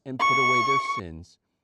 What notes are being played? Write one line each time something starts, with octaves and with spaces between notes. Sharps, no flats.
C#6